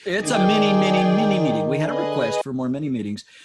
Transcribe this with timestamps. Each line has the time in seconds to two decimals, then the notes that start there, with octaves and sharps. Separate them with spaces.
0.21 D#3 G#4 D5 G5
1.01 D#3
1.82 D3 G#4 B4 D#5 G#5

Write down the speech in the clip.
it's Is a it- mini, mini, mini meeting. We had a request for more mini meetings.